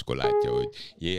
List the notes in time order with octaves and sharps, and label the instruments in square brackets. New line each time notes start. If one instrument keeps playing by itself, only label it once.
[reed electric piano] G#4